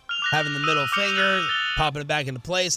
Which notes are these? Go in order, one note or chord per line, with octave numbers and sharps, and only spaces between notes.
F6 F7 G7
D6 F#6 A#6
D#6 E6 D#7 F7
D6 F6 G6 C#7 F7 G7
F6 F#6 F#7
A6 G7